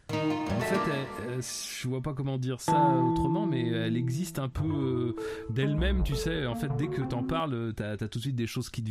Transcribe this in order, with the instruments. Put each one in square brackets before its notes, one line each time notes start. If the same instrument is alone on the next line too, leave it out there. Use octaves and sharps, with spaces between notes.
[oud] D#3 D#4
F4
E2 G3
F#4 A4 E5
A#3 D4 F4
[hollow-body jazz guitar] E3 [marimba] A5
[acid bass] G2
E4
A4
G#3
B1
G1
A4
A#3
D3
F#4
C4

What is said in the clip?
en fait, je vois pas comment dire ça autrement, mais elle existe un peu euh, d'elle-même, tu sais. En fait, dès que t'en parles, t'as as tout de suite des choses qui te